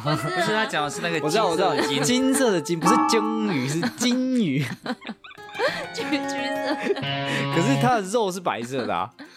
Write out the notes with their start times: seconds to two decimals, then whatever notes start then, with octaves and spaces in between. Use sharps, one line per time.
0.07 E5
0.77 G#4
1.40 A4
2.85 D#4 G#5 A#5 C#6 D6 E6
5.38 G#4
5.55 G5
5.68 F3
5.83 F#5
5.99 C#4
6.12 C#5
6.23 F#4
6.38 D#5
6.55 C#5
7.03 C#3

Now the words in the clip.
不是，他讲的是那个金色的金，我知道，我知道，金色的金不是鲸鱼，是金鱼，橘橘色的。可是它的肉是白色的啊。